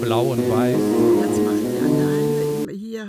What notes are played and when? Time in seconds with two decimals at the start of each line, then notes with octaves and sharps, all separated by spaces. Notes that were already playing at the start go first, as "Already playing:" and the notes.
Already playing: A#2
0.37 B2
0.73 G#2
0.92 A#2
1.09 G#2
1.27 G#2
1.63 B2
1.81 D3
2.43 D3